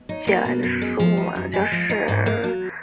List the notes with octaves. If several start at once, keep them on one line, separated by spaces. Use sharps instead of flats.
D#4
A#3
B2
F#2
G#3
F3
D#4
F#2
G#3
F3
D#4
G#2
A#3
F#3